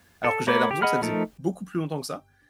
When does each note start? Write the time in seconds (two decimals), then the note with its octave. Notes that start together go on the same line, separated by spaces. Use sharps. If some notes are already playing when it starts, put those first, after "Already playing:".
0.24 A4
0.47 A3 A#4 C#5 B5 D6
0.71 G4
0.82 G#4 D#5 F#5 B5 F6
1.02 F3 A3 D#4 A4 A#4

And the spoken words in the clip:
Alors que j'avais l'impression que ça faisait beaucoup plus longtemps que ça.